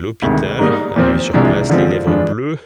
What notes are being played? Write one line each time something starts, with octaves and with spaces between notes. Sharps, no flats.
D2 C3 D#3 G#3
G#2 G3 A#3 D#4
A#2 F3 C4
C2 C3 F3 G#3 D4
D3 F3 G#3 C4 F4
G2 F3 G#3 D4 F4